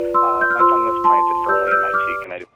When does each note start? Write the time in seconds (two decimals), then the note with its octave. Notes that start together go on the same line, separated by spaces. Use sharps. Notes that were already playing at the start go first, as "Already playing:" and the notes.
Already playing: F4 B4 D5
0.14 C6 E6
0.41 G6
0.51 F6
0.59 F4 C5 C6 E6
1.04 A5 C6
1.49 G4 B4 D5 E6 G6
1.67 F6
1.71 E6 G6
1.94 D6 F6